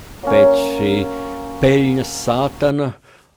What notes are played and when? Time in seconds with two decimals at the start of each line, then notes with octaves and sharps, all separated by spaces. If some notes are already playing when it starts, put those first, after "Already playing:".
0.23 F#3 A#3 C#4